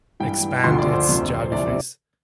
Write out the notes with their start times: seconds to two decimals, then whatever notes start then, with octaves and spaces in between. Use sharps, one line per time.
0.20 G2 E3 G5
0.64 D2 D3 F3 C6
0.79 D5
0.93 C5
1.08 F2 C3 F3 C5
1.30 C5
1.52 C2 C3 E3 D5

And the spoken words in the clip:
expand its geographies.